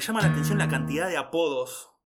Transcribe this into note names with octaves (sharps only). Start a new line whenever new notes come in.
D#2 D#3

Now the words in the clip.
llama la atención la cantidad de apodos